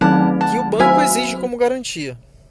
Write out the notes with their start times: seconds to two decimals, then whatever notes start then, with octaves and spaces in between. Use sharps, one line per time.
0.01 D#3 F#3 A3 C4 D#4 F#5 A5
0.41 F#5 A5
0.80 F#3 C4 F#4 C5 E5 G#5